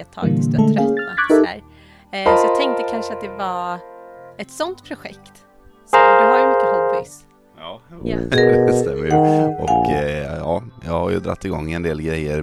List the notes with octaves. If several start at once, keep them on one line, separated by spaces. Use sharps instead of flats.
A#2 D3 E3 G3 A#3
D3 G#3 A3 A4
A#3 C#4 G#4 F5
F6 A6
C#6 D6 F#6 G#6 A6 B6
D#4 G4 A4 A#4 E5
F4 A#4 C5 D#5 A5 B5
G#4 A#4 C5 F5 A#5
A#1
B2 G#4 A#4
D#3 F#5
A#1 F5 F#5 G#5